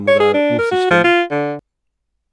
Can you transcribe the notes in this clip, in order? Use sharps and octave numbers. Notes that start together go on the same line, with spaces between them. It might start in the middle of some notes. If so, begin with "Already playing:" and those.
C#5
G#4
D4
A#4
F#4
F3
F4
D3